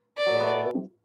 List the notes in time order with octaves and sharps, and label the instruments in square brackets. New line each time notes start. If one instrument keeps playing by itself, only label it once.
[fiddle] D5
[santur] F#3
G#3
A3 B3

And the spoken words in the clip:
é,